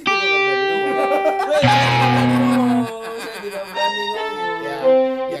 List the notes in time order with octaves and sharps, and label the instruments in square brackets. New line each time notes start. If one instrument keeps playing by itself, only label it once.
[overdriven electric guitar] G4
B2 G#5
[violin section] A#5
A4
C4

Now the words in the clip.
Gue gak berani ngomong ya. Weh, saya tidak berani ngomong. Saya tidak berani ngomong. Ya, Di ya